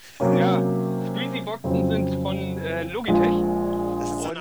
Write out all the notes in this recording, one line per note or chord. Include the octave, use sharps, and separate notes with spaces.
C3 F#3 A#3 C#4
F2 C#3 F#3 C4
A#1 A#2 F3 G#3